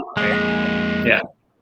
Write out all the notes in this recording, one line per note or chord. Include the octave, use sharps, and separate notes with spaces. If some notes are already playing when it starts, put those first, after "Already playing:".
F2 G#3 A#3 G#4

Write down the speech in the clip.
Right? Yeah.